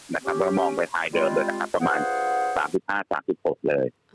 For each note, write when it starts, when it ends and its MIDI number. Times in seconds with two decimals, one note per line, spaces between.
0.25 0.81 61
0.25 0.81 67
1.13 1.62 55
1.13 1.62 56
1.13 1.62 60
1.13 1.62 65
1.81 2.66 43
1.81 2.66 65
1.81 2.66 68
1.81 2.66 72
1.81 2.66 78